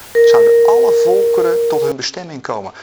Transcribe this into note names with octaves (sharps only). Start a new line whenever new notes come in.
A#4